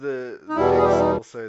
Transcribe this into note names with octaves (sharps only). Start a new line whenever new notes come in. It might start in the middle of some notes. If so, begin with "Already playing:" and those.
D#4
E2 B2 G3 E4
G#4
G4
E4
D#4